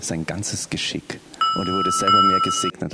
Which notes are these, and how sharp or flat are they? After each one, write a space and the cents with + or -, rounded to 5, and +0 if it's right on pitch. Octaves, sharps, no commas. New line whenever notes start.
E6 +0
E6 +15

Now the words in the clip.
sein ganzes Geschick und er wurde selber mehr gesegnet